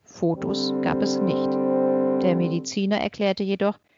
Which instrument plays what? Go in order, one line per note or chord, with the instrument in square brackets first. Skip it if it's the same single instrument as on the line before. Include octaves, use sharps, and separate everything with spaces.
[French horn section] D3 G3 C4